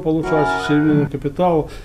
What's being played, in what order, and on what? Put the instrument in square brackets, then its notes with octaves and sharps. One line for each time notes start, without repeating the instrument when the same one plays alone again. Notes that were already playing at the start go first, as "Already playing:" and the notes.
[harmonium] C#4 E4 A#4 [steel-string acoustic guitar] F#4
[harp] A#5 F6 A6
[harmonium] E4 [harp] D#6 F#6
[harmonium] D3
[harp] D#3 F#3 A3